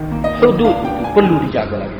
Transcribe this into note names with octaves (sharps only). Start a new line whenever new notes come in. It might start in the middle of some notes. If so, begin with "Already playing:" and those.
Already playing: D#3
A#3
D#5
D#3
D4 F5
G5
D4
G#5
D#3
G#5